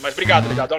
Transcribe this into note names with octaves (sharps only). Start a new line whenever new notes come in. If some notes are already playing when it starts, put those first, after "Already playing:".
G#2
A2
A#2
B2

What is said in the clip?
Mas obrigado, Legadão.